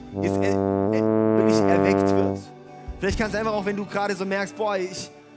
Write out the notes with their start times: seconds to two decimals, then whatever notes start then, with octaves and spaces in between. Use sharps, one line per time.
0.14 G2
0.88 A2
1.62 G2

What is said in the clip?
jetzt er, er, wirklich erweckt wird. Vielleicht kannst du einfach auch, wenn du gerade so merkst, boah, ich,